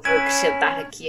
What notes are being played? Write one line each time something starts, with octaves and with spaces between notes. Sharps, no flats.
C#4 E4 B4 G#6